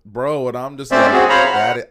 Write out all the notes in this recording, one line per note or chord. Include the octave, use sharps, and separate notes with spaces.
A3 C4 C#4 C5 D5 E5
C4 F#4 G#4
C5 C#5 F5 A#5 B5
F#5